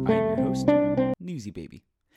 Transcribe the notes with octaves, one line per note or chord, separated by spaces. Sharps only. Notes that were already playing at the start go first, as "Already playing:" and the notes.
Already playing: C2 C3
A3
C2 C4
D4
C2
C4